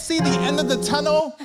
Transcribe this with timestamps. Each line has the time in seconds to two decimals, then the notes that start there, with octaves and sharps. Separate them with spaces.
0.18 F3
0.22 G#4
0.25 F4
0.28 F#3
0.31 C4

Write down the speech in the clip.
see the end of the tunnel.